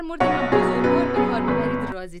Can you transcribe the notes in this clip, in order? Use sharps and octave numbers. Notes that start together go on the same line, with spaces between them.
B1 C#5 F#5
B2 F#3 G#4 C#5
F#2 B4
F#3 B3 G#4
G#1 B4